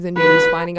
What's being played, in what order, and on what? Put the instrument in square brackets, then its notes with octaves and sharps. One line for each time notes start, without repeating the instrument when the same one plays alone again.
[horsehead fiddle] B4